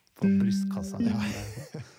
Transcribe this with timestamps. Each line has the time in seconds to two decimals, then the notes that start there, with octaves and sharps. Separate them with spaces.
0.23 G3
1.00 A#3
1.06 G#3